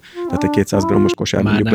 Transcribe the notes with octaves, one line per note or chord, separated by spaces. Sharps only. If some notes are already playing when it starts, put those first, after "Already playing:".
F4
C4
D4
D4
E4
F4